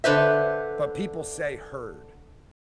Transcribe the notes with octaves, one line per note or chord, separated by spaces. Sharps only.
D3 B4 C5 E5